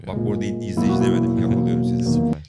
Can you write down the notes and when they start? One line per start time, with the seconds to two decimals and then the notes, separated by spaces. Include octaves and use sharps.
0.13 A#2 G#3
0.77 E2 B2 F#3 A#3 E4
0.89 F#4
1.01 E4
1.41 E2 B2 F#3 A#3
2.06 E2 D#3 F#3 A#3